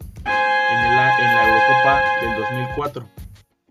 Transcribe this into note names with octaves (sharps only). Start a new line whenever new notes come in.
C5 G#5